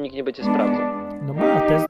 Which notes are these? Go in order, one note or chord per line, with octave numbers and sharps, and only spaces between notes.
G#3 B3 D4
A#3 D#4 G4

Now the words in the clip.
nikt nie będzie sprawdzał. No ma test,